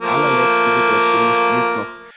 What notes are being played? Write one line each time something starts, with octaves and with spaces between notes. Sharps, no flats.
F3 A3 A#3